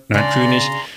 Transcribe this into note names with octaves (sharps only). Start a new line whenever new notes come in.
C#3 D4 D5 A#5 C6